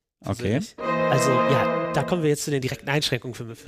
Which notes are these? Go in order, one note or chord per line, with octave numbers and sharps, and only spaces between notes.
E3 A#3 C5 D#5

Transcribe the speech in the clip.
Okay. Also ja, da kommen wir jetzt zu den direkten Einschränkungen für mich.